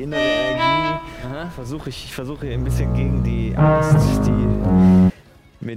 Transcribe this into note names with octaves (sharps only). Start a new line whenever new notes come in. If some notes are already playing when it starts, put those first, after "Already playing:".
D4 D#5
E4
B1
D#3
G#1
F#2